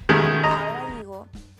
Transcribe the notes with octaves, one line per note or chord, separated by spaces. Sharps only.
B2 D#3 G#3 A3 C#4 G#4
D#5 A#5